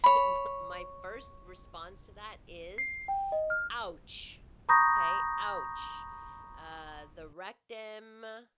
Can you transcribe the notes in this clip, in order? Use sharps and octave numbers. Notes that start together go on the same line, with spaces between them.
C#5 B5
C7
G5
D#5
F6
A#5 B5 C#6 D#6 G6 A#6